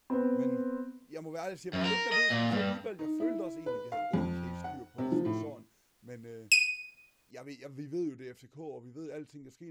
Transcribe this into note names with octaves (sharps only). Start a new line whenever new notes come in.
B3 C4
F#2
A#4
D#5
A#2
G2
D#4
E4
B4
F5
F2
F#5
C3
F3
A2
D#7